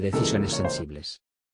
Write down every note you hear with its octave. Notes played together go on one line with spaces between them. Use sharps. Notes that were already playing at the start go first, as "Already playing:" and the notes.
C#2 C#3 E3 G3 A#3 A4
C#5
C5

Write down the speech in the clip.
decisiones sensibles.